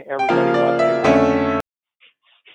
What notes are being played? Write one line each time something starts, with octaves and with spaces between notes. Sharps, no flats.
G5
C#3 F3 A#3 F5
D5
E5
F2 D3 A3 C#4 E5